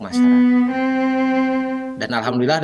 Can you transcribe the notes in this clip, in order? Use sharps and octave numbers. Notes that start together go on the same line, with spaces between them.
B3
C4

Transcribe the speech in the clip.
masyarakat. Dan alhamdulillah